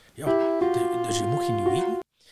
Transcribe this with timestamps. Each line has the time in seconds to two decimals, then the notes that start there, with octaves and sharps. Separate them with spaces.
0.27 E4 G4
0.61 F4 F#4
1.66 F#4